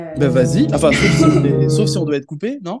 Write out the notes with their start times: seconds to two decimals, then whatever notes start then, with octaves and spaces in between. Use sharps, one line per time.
0.16 D2 C#3 E3
1.01 E3
1.44 D#3